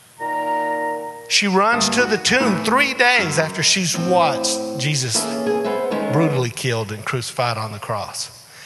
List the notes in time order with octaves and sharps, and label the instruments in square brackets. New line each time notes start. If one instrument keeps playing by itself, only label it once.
[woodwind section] A#2 D#3 A#5
[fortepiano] D2 G2 A#3 E5 A5 D#6
F#4
A2 E3 B3 E4 B5 F#6
C#6
F#2 F6
[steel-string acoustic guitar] A2 C4
E3 A#3 C#4 G#4 A4 E5
G#4
B3 B4 C5 E5
D#3 G#3 B3 C#4 A4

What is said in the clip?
She runs to the tomb three days after she's watched Jesus brutally killed and crucified on the cross.